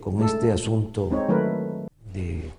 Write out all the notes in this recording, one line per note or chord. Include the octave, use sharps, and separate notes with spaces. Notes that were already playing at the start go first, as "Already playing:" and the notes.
G#3 A3 A4
G#3 C4 D#4 C#5
D#3 F#3 A3 A#4 B4